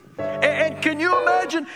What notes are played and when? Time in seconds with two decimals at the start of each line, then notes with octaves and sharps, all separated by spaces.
0.18 G2 D3 C#5 E5
1.12 B4 D5
1.28 A#4 C#5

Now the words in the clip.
and, can you imagine?